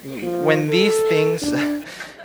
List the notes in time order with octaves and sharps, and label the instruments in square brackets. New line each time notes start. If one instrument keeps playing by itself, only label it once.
[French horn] F3
A4
D4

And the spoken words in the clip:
When these things,